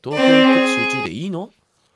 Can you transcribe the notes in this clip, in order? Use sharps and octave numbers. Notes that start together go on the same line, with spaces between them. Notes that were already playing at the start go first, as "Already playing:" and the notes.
C4 D5
G#4